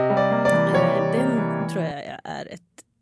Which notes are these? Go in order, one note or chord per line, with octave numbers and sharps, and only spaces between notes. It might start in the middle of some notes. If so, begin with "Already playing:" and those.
Already playing: C3 D#5
G3
D5
A#3
D5
E3
C3 C#5
G3
A#3
E3
E3